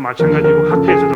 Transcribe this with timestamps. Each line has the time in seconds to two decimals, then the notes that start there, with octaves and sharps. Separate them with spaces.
0.19 D#2 D3 F3 A#4
0.44 A#4
0.71 F#2 C#3 F3 A4
0.88 G#4